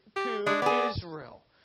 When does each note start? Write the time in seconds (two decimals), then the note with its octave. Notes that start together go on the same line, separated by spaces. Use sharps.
0.16 G4
0.47 G#3 D4
0.62 B3 G#4 D5